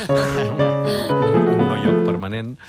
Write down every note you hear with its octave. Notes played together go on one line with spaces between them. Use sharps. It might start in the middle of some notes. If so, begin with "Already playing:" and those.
C#3 C#5
G#3
C#3 D5
G#3
C#3 B4
A4
F3 A3 G#4
F#4
C#3 B3
F3 A3